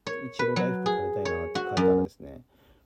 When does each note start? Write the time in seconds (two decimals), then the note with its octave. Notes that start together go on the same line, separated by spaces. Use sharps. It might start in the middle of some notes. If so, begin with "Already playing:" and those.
0.07 C#5
0.39 B4
0.56 F#3
0.86 G#4
1.25 C#5
1.55 F#4
1.77 F#2